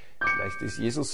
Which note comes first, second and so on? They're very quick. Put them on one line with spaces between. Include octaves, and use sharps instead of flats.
G6 D6 C#7